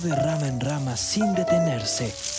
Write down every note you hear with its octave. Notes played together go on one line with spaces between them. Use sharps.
F5
E5
F5
E5
E5